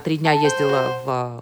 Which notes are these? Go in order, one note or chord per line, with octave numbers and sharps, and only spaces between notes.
A4
C5 G5
F#4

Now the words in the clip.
три дня ездила в